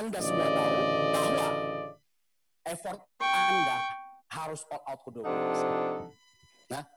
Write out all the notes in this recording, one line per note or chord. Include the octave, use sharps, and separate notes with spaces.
A1 D2 C#3 D5 D#5
G5 C#6
C3 F3 D4 D#4 A4 F#5